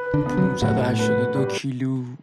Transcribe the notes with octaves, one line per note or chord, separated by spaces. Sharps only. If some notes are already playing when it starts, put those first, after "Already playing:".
Already playing: B4
D3
B3
F#3
A2 F#4
B4
G3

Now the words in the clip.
582 کیلو